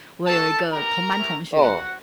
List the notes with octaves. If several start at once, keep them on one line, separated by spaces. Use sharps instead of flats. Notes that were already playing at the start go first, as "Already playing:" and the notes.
A#3 D4 F#4 A4 A5
B3 D#4 G4 A#4 A#5
A3 C#4 E4 G4
C4 F4 F#4 F#5